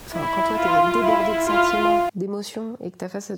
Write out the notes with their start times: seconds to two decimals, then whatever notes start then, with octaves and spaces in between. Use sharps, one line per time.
0.15 E4
0.58 F4
1.02 E4
1.46 F4